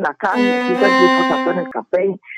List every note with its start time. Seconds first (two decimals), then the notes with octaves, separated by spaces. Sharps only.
0.33 B3
0.76 C4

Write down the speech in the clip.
la caña, se usa el glifosato en el café,